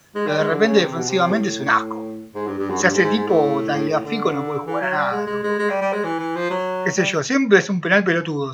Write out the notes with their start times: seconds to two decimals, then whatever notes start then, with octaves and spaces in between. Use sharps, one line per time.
0.15 G#3
0.28 G3
0.38 G#3
0.51 D3
0.65 C#3
0.81 C3
0.96 B2
1.08 C3
1.19 C3
1.31 A2
2.35 G#2
2.47 G2
2.58 G2
2.70 F#2
2.81 G2
2.93 G#2
3.04 G#2
3.16 G#2
3.27 A2
3.73 A2
3.89 A2
4.04 D3
4.66 E3
4.82 F#3
4.97 G3
5.11 G#3
5.27 G#3
5.43 G#3
5.59 G#3
5.70 G3
5.81 G3
5.93 G#3
6.04 E3
6.19 E3
6.36 F3
6.50 F#3
6.97 G3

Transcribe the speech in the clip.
Pero de repente, defensivamente es un asco. O sea, ese tipo Tagliafico no puede jugar a nada, loco. Qué sé yo, siempre es un penal pelotudo.